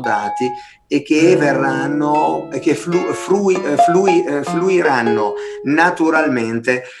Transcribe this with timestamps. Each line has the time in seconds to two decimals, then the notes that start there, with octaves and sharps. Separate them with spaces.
0.04 G#5
1.18 D3 E3 A3
2.15 E5
2.92 F4 A4 C#5
3.55 G3
3.79 F5
4.08 G#5
4.47 F3
4.85 A#4
5.06 G#4
6.16 D#4